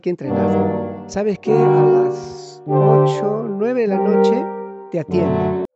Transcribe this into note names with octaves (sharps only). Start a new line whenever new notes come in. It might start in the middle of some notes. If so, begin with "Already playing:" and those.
G2 D#3 F#3 A#3 D4
D3 G3 A#3 F#4
D3 A3 D4 G4 C5
G3 C4 G4 A#4
F#2 D3 F#3 A3